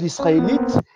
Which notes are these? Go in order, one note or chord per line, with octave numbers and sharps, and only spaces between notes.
C#4
B3
A#3
C4